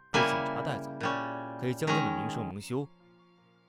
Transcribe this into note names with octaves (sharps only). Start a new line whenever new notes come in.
C#3 G3 A#3 E4 G#5
A#2 G3 C#4
D#3 G#3 C#4 A#5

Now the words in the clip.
被警察带走，给江家的名声蒙羞？